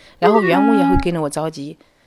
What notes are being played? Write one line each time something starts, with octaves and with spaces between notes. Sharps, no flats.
G#4
G4
F#4
C#4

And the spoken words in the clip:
然后员工也会跟着我着急，